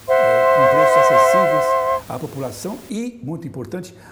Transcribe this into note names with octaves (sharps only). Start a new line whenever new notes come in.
C5 E5 F#5 C6